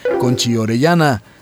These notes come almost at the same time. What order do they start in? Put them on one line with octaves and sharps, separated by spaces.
B4 C#4 F4 G4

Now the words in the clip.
Conchi Orellana,